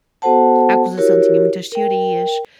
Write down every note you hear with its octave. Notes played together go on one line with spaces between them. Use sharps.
B3 F#4 A4 C5 F#5 A5
E4 F#4 G4 A#4 C#5
A#4 G5